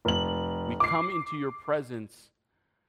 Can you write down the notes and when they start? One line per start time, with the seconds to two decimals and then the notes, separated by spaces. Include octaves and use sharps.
0.05 F1 F#7
0.80 D6 C7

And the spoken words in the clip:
We come into your presence